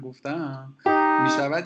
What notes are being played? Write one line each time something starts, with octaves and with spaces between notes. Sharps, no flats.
D#4 G4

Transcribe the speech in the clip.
گفتم می‌شود